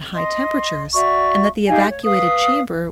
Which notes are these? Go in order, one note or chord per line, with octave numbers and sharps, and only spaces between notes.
D#5 C6
F#4 D5 E5 C#6
D#4 G4 F5 G#5
C#5
B4 F5 D#6